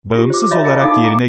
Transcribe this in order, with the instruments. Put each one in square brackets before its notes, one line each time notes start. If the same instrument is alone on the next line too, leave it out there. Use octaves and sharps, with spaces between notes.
[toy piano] F4 G4
C5 D6
C#5 D#5 E5 A#5 B5
A#4 D#5 F#5 G5 A5 B5
D#4 A4 F5 D6 D#6
G5 A#5 D6